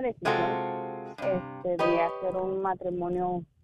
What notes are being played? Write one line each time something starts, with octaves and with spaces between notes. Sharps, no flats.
C3 G#3 C4 F4 F#4 A4
G2 C3
G4 B4 C#5 D#5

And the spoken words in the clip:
decisión este, de hacer un matrimonio